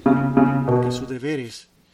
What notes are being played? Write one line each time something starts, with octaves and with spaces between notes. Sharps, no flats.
C#3
C#3
B2